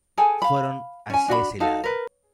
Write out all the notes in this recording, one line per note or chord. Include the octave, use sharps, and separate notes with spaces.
G#4 A4 G5 G#5
F5 B5
C#4 G#5
D4 F#4 D#5 B5
D#4 F#4 A4 F5
A#4 B4